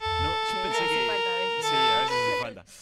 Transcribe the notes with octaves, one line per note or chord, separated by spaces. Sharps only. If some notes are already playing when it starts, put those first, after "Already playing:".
Already playing: A4
A#4
A4
B4